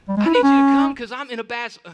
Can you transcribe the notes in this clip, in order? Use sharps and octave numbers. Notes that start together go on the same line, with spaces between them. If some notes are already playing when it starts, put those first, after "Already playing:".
G3
G#3
E4
B4
C#4